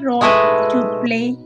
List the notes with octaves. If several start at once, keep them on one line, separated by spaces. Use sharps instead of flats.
G#3 A3 E4 B4 D#5